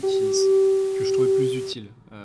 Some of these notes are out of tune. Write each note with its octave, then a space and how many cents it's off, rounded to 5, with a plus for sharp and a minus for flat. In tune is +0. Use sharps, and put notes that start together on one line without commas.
G4 -25